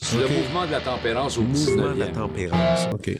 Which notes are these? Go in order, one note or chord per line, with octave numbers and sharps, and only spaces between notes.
D#2 D4
G4
B2 E3 F3 A#4 G#5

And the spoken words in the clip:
C'est le mouvement de la tempérance au mouvement 19e. de la tempérance. OK.